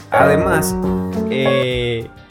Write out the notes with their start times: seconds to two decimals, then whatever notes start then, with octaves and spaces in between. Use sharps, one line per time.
0.14 C#5
0.19 F#2 D#5
0.52 F#3
0.84 F#2
1.15 A3
1.46 C#5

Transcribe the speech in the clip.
Además, eh,